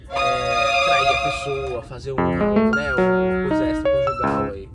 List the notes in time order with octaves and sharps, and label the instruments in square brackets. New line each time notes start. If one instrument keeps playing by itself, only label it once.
[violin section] C#5 F5 D#6
[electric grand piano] F2
G#3
A3
F6
F#3
D#4
C#5
E6
C#2